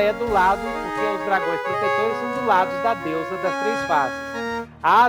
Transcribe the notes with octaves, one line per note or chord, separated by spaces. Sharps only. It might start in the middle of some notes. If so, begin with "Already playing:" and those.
Already playing: A#3 C#4 F5
G#4
C#5
D#4 D#5
C#5
G#4 C#5
B4
G#4 C#5
D#5
C#5
B3
C#4
F4
C#4 G#5
C#4
A#3 A#5